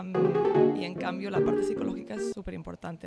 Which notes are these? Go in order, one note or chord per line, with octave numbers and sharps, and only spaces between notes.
C#3 E3 A3 C4 F#4 G#4
G4
F#4 G#4
G4 A4
D3 F3 A#3 D#4 F#4 G#4
F3 A3 C4
D3 F3 A#3 G4
G#4
G4
F3 A#3 C#4
A#3 G4